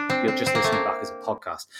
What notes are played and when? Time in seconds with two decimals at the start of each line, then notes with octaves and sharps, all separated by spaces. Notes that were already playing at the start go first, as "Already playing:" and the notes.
Already playing: D4
0.10 C4
0.28 C4
0.47 C4
0.55 A#3
0.64 A3
0.72 A#3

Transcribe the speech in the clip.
you're just listening back as a podcast.